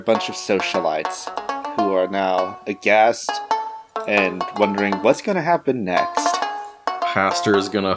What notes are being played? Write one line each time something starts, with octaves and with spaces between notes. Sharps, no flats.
F#3
F3
F#3
F#3
F#3
G#3
C#4
D4
F4
F#4
G#4
A4
A3
G#3
F#4
G#4
A4
G#4
D4
F4
D4
F4
F#4
G#4
F#4
F4
F3
F#3